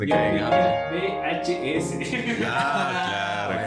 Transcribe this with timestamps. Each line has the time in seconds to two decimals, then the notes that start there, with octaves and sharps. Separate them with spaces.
0.11 D#2 D#3 D#5 G#5
0.52 C#5 F5
1.74 D#2 C#3 F3
2.55 F5 A#5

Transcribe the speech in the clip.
de Yo que VHS. Ah,